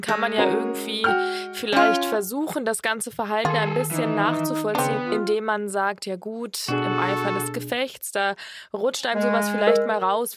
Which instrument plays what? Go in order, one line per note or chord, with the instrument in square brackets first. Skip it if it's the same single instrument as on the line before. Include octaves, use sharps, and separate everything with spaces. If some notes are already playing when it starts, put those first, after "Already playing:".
[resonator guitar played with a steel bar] G#3
[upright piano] C#4 F#4 A#4
F#4 G5 F6
[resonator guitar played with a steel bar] C#4 F4
[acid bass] D#3 [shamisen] F4 [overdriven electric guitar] G#4 A4
[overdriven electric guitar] E3 [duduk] D#4
[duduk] C#3 [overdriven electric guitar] B3 [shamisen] C4 D4
[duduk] F4
[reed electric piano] B2 D4 G#4 [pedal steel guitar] F#4 [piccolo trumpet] A4
[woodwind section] G#3
[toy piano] A#4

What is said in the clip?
kann man ja irgendwie vielleicht versuchen, das ganze Verhalten ein bisschen nachzuvollziehen, indem man sagt, ja gut, im Eifer des Gefechts, da rutscht einem sowas vielleicht mal raus,